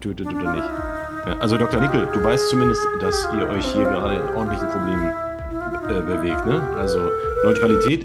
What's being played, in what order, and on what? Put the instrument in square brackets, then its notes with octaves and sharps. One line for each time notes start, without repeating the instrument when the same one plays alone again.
[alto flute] D4
D4
F4
E4
D#4
D#4
F4
G4
G#4
G#4
G#4
G4
F4
E4
D#4
D4
C4
C4
F4
F#4
G4
G#4
G4
G4
F4
E4
E4
F4
F4
D#4
E4
F4
F#4
G4
A4
B4
A4
A#4
B4
A#4
A4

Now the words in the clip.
tötet oder nicht. Ja, also Dr. Nickel, du weißt zumindest, dass ihr euch hier gerade in ordentlichen Problemen äh, bewegt, ne? Also Neutralität